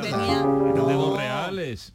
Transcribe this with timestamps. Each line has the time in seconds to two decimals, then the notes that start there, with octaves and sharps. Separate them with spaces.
0.13 G3 G4
0.28 C#3 F4 G#4
0.44 C#3
0.60 G3